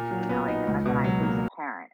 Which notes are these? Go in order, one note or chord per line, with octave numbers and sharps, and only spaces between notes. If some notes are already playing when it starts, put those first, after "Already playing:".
Already playing: A#2 A#3
F#3
B3
D#4
C#2
B2
F#3
A#3